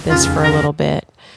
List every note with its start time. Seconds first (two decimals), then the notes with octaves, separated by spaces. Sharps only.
0.09 F1 D#2 C#3 F4
0.44 A#4